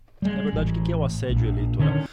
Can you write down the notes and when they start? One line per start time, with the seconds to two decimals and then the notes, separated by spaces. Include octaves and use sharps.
0.22 G3 G#3
0.53 A1
1.29 A#1
1.79 D3 D#3 C#4